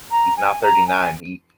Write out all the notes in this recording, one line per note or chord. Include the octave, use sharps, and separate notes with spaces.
A#5
G#5
A#5
G#5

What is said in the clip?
He's now 39. He